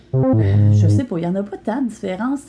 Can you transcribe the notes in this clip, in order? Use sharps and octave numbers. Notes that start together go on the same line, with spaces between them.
C3
C4
A2
G2
G#2